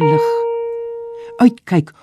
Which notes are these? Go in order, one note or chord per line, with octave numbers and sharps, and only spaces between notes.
A#4